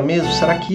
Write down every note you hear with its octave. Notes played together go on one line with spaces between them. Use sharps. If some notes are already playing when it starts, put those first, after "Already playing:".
C#2 B2 F#3 A3 F#5 A5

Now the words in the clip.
mesmo? Será que